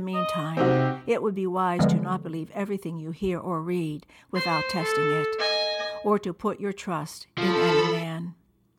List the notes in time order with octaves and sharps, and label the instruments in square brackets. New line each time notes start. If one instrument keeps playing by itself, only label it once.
[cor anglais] D#5
[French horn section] C3 [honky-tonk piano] C4 D#4 F#4 [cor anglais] G4
[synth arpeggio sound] D3 E3 F3 G3 G#3 B3
[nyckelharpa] C5 C6
A4
D#5 G#5
[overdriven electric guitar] F3 [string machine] A4 B5 E6